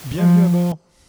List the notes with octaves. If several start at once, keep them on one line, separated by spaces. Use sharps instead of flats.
F3